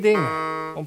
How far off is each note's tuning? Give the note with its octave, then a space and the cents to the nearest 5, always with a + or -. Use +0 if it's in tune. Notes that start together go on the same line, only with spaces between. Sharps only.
D#3 +30